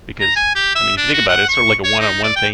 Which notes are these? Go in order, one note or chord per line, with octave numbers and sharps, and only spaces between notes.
A#5
G#5
G4
E5
D4
F#4
F#5
C#6
C#5
D#4
D5
G5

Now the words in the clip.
Because I mean, if you think about it, it's sort of like a one-on-one thing.